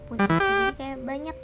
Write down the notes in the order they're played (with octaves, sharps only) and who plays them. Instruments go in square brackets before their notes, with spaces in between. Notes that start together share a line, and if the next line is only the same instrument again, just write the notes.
[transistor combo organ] G3
E3
G4